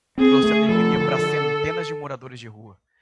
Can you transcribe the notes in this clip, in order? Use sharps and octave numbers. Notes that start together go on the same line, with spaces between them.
C4 G#4
A3
F3 A4
D3